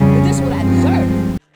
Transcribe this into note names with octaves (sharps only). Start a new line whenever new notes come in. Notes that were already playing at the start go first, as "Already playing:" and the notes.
Already playing: F2 C#3 G3 C#4
G2 F3 G#3 C4